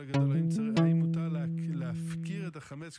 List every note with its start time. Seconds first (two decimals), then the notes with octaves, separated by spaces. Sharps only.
0.14 C#3
0.34 E3
0.56 A3
0.77 E3